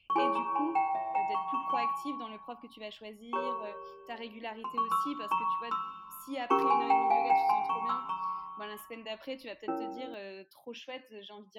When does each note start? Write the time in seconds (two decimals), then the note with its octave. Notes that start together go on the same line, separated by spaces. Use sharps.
0.10 C#6
0.15 E4 G#4 C#5 G#5 C6
0.35 A#5 C#6
0.55 G#5 C6
0.75 G5 A#5
0.95 E5
1.15 G5 A#5
1.35 A#5 C#6
1.54 A#5 C#6
1.70 C#6
1.74 G#5 C6
3.33 G4 A#4 C#5 A#5 C#6
4.64 C6
4.78 C#6
4.91 C6 E6
5.31 A#5 C#6
5.71 C6 E6
6.50 C#4 G4 A#4 A#5 C#6
6.70 G#5 C6
6.90 G5 A#5
7.10 F5 G#5
7.30 G5 A#5
7.49 G#5 C6
7.69 A#5 C#6
7.89 C6 E6
8.09 A#5 C#6
9.68 C#4 E4 A#4 C#5